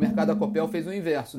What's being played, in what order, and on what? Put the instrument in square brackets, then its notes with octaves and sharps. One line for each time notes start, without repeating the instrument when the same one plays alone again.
[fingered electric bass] G#3 A#3